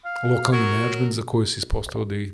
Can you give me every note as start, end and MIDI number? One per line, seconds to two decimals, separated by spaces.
0.05 0.48 77
0.52 1.10 54
0.52 1.10 70
0.52 0.97 73